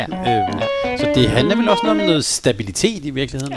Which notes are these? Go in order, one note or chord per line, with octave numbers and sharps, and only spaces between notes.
F#3
F#5
D#2
C#5
B3
D4
D3
G#3
A#3
A#4
D#4
D#4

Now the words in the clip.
Ja. Øhm, ja. Så det handler vel også noget om noget stabilitet i virkeligheden?